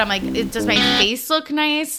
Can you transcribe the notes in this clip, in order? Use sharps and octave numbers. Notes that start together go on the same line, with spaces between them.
C2
G#2
C#2 B3 C#4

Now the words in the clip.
I'm like, it, does my face look nice?